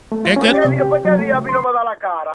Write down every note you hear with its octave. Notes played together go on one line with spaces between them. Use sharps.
A3
F4
C#4
G4
C3
G4
F#3
A3
C#3
C6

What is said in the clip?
es que, ¿Por qué día- por qué día a mí no me da la cara?